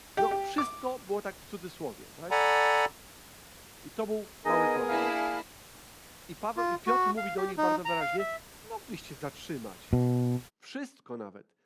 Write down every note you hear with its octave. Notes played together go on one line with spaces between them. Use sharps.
G4
G4
D6
A4 D5 F#5 G#5 A#5 B5
B3 D#4 G#4 A#4 D#5 G#5
A#3 D4 E4 F5
F4
F#4
F5
G4
D#4
A#5
F5
E5
B2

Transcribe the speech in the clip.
No, wszystko było tak w cudzysłowie, tak? I to był mały problem. I, Paweł, I Piotr mówi do nich bardzo wyraźnie: mogliście zatrzymać. Wszystko nawet.